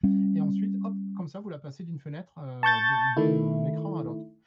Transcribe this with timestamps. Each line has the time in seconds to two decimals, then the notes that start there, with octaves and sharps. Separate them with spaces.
0.03 G3 C#4
2.63 A5 C#6 G6 A6
3.17 D#3 A3 E4